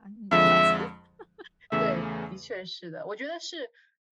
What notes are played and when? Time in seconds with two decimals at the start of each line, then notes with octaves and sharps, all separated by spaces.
0.31 F2 D3 F3 G#3 E5
1.72 E2 C#3 E3 A3 E5